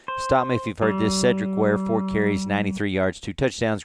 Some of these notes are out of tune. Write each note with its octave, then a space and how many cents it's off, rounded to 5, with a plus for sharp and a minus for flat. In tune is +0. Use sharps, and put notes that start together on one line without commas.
C5 +5
G3 -40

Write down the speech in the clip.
Stop me if you've heard this. Cedric Ware, four carries, 93 yards, two touchdowns.